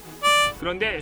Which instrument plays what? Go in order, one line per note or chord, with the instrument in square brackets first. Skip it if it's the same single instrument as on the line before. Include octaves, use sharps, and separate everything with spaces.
[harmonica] D5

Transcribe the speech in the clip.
그런데